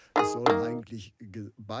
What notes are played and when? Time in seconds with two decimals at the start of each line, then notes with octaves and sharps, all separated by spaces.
0.16 D#3 F4 G#4
0.46 D#3 A#3